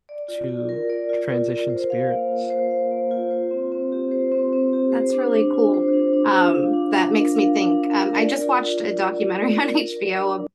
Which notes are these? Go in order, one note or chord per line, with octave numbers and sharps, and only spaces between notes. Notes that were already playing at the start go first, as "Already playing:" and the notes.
D5
F4
F4
A#4
D5
F4
F4
A#4
C5
F5
A#3
F4
C5
F5
A#3
F4
C5
C4
C4
G4
C5
C4
C4
G4
C5
D4
D4
F4
C5
D4
D4
F4
F5
D4
D4
A#4
F5
D4
D4
A#4
D5
F4
F4
A#4
D5
F4
F4
A#4
A#4
D5
D4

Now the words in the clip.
to transition spirits. That's really cool. Um, that makes me think. Um, I just watched a documentary on HBO.